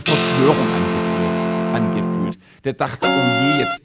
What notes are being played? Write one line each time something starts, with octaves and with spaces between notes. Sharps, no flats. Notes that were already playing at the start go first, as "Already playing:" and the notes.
F3 A3
F#3 C#4 F5